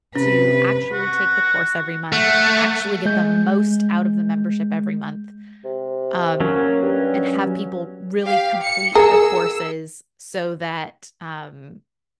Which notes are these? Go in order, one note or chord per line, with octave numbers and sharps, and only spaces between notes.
C3 C#4 B4
F#4
A3 F#5
G#3 G6
C3
F#3 A#3 C#4
G2
G4 F5
C#7
G#4 A#4 E6